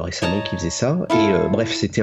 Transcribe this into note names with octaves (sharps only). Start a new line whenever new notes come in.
C#5 D#5 A5 A#5
E4 F4 A4